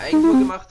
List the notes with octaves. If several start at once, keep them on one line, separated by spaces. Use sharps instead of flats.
D#4
E4
C4